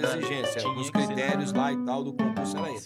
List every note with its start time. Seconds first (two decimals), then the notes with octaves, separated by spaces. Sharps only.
0.04 B4
0.23 F#4
0.44 D5
0.65 C6
0.95 G#3
1.29 G3
1.55 B3
2.19 A3
2.36 G2
2.57 B5